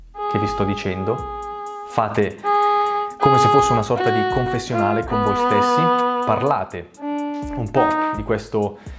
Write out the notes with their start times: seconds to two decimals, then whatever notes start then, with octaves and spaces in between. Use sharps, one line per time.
0.17 G#4
0.93 G#4
2.44 G#4
3.20 G#4
3.96 F#4
4.72 F4
5.09 B3
6.99 D4
7.76 D#4